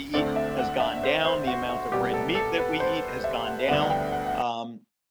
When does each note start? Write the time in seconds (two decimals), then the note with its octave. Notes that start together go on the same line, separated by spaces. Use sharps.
0.14 D2 D3 A3 C4 D5
0.36 E5
0.59 F#5
0.80 E5
1.03 C5
1.25 C5
1.47 F#4
1.69 F#4
1.92 C2 B2 G3 B3 G4
2.14 A4
2.35 A4
2.58 B4
2.80 C5
3.24 E5
3.46 F#5
3.68 D2 D3 G3 B3 F#5
3.90 G5
4.12 F#5
4.26 F#5